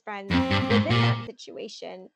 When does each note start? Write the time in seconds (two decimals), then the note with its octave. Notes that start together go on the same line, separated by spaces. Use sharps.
0.31 F2 C4
0.51 G2
0.70 G#2
0.90 A#2